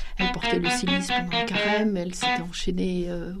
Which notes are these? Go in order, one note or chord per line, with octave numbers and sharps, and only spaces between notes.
B3
A#3
B3
C#4
B3
A#3
G#3
B3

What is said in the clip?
elle portait le cilice pendant le carême, elle s'était enchaînée,